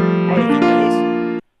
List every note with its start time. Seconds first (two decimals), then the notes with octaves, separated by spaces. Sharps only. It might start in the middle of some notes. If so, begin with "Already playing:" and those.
Already playing: F3 G3 A3
0.37 A#3
0.49 D4
0.62 F4